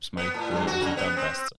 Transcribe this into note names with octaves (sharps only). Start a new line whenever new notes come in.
B3
A2
G2
F#4
C#3
B3
C4